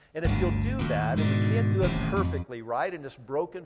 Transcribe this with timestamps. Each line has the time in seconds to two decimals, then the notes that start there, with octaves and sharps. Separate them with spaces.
0.24 G1 D2 D3
0.79 D#2 A2
1.16 G#2 B2 D3 D#3
1.82 D#1 A1 A2 C3
2.16 F2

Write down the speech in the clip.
And if you'll do that, and we can't do it perfectly, right, in this broken,